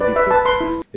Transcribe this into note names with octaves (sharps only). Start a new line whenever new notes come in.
B4 D5
B4 E5
B4 A5
B4 C6
E4